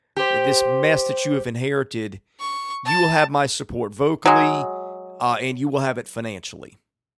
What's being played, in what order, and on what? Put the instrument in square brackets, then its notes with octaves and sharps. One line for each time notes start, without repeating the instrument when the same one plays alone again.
[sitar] G4 C5
[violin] C#6
A5
[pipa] F#3 G#3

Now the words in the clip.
this mess that you have inherited, you will have my support vocally uh, and you will have it financially.